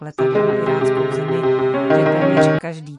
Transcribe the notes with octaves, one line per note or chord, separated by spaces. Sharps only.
C3
G#3
C3
C3
C3
C3
C3
C3
C3
C3
C#4
D#3
D#3
C#4
D#3